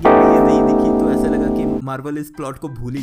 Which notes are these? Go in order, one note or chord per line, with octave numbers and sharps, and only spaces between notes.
A3 B3 C#4 D#4 G4